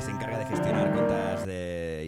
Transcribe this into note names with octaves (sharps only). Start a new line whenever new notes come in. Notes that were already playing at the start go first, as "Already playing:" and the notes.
Already playing: C3
C3
D3 F3
A3
D#3 G3
A#3 D4